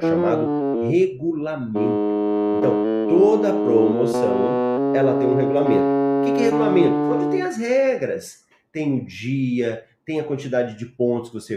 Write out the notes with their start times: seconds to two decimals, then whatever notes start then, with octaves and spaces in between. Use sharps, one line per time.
0.02 E3
0.17 F3
0.31 D#3
0.45 D3
0.60 C#3
0.75 A#2
1.75 G#2
2.61 G#2
2.84 A2
3.05 G#2
3.92 A#2
4.13 B2
4.78 C#3
5.65 C#3
6.51 D3